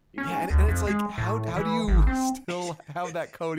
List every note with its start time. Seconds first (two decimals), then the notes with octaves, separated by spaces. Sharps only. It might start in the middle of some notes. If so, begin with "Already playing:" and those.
0.18 C#4
0.50 D2
0.68 F2
0.87 G#3
1.18 A2
1.56 E3
1.88 G#1
2.07 C4